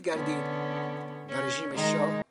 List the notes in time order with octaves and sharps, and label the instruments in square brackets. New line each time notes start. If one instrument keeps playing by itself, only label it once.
[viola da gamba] D3 B3 C#4
C#4
D#3 G#3 D#4